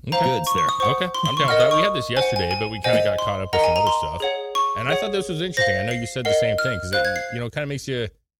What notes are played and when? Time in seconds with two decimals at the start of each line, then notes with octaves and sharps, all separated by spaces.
0.12 C5 F5 A#5
0.47 C#6
0.58 C#6
0.69 D#6
0.80 C5 F#5 C#6
1.14 C6
1.26 C6
1.37 C#6
1.48 A#4 D#5 F#5 F6
1.60 D#6
1.71 C#6
2.16 C5 F#5 G#5
2.36 G#5
2.51 G#5
2.84 C5 D#5 F#5 G#5
3.19 C6
3.53 A#4 D#5 F#5 A#5
3.64 G#5
3.76 A#5
3.87 C6
4.20 G#4 C#5 F#5
4.55 C#6
4.89 G#4 C#5 F#5
5.57 C5 F5 A#6
5.91 C7
6.25 A#4 D#5 F#5 C7
6.58 F6
6.93 C5 F5 F#6
7.05 G#6
7.16 C7